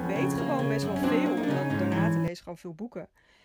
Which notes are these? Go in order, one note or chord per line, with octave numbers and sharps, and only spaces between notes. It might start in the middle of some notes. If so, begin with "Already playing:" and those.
Already playing: F2 B3 C#4
C#3
A#3
C#3
F#2
C#4
F#3 C4 D4
A#3
D#4
D4
C#3 C#4 D#4
G#2 C#4 D#4
E3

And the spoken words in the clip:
weet gewoon best wel veel, omdat Donata leest gewoon veel boeken.